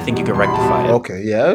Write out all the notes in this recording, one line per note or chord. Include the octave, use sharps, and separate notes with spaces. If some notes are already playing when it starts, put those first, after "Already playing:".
Already playing: E2
B2 G3
E2 C6
B5
A5
B2 G3 B5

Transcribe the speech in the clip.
think you can rectify it. okay, yeah.